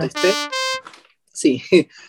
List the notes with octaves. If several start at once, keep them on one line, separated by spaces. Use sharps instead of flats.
D4
C5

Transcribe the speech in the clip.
Contesté. Sí.